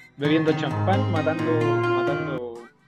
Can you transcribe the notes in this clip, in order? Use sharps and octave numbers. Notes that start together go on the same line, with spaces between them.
D#3
D#3
G#2
C4
D#4
A#2
F4
F4
D#3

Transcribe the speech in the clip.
bebiendo champán, matando, matando,